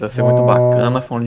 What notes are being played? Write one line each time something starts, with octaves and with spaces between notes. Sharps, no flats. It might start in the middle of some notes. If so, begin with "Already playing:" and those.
B2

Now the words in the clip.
vai ser muito bacana, falando